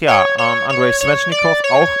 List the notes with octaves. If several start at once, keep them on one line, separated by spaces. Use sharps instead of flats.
C#5
C#5
C#5
C#5
D5
C#5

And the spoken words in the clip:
ja, ähm, Andrei Svechnikov, auch